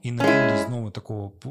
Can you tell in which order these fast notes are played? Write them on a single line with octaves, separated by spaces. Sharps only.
C#4 G#3 E4